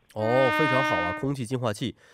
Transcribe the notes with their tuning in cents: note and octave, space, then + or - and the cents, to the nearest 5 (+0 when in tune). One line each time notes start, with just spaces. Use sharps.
D#4 -25